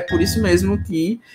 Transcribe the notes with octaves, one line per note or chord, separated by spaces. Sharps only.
E2 G2 G#6 A#6